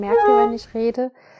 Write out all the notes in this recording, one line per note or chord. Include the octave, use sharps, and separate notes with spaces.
A#4
G#5
G#4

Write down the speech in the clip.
Merkt ihr, wenn ich rede,